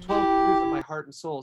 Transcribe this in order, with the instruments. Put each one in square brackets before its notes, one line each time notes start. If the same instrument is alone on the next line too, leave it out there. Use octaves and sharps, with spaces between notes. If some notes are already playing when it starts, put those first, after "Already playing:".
[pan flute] E4 [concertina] G4